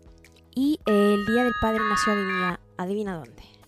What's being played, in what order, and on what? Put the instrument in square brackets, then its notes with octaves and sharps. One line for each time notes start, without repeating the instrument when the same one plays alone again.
[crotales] D#6 A#6
G#6
C#6 D#6 F#6 A6 A#6 C7
G#6 A6 C7 D7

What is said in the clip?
y eh, el Día del Padre nació, adivina, adivina dónde.